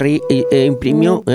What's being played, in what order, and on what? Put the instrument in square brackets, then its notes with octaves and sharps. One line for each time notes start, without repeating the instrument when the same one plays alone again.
[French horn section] B4
A3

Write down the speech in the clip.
rey eh, imprimió,